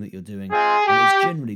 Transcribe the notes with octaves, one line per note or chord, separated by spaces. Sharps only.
G#3 C4 F4 G#4
G4